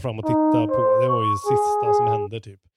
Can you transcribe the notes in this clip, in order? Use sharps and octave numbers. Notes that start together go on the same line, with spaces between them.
D#4
C5
C#6
G#4
G#4